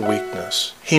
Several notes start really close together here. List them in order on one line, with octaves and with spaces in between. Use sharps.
F#5 E5 F#4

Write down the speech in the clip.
weakness. He